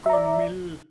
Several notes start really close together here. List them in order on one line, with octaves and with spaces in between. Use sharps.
E5 A#5 D5